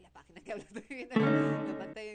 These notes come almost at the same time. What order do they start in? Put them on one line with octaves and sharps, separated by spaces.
A3 D3 C#4 D#4